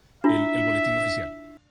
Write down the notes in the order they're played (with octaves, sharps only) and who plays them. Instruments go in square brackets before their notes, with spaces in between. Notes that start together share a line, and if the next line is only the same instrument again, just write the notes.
[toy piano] D4 E4 F4 [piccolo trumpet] E5